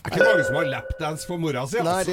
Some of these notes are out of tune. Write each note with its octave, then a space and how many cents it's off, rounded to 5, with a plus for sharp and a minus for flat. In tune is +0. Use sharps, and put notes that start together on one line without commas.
C5 +15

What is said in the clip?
Er ikke mange som har lapdance for mora si, Nei, altså.